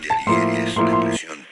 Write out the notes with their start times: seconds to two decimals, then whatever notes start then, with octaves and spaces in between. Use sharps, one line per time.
0.10 A5
0.27 A2 F3 A#3 E4 C6
0.76 A2 F3 A#3 E4 C6
0.93 C6